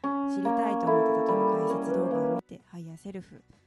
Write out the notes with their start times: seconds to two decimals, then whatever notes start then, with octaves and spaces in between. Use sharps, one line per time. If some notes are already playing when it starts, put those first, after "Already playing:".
0.04 C#4
0.45 A#3
0.87 E4 A4
1.28 G3
1.69 C#4 A#4
1.85 A#4
1.90 B4
2.02 C5
2.11 A#3 B4